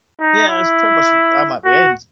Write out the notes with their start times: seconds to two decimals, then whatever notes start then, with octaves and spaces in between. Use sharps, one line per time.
0.20 D#4
0.49 E4
1.65 F#4